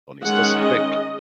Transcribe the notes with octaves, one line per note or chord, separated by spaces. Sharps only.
D#3 G#3 C#4 F#5
D#5